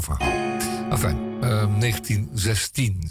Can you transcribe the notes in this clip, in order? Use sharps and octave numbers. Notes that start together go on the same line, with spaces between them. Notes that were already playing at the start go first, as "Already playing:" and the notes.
A2 C#3 G#3 F4 F#4 G#4 D#5 G5